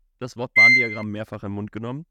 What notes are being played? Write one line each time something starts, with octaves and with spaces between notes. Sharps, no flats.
C7